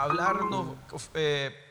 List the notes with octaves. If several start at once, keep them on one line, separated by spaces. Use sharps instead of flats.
F3 D#6
C#6
G#3
C6
C3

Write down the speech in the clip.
hablarnos, eh,